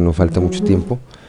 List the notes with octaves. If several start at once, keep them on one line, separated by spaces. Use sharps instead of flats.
E3
F#3
G#3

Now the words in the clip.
no falta mucho tiempo,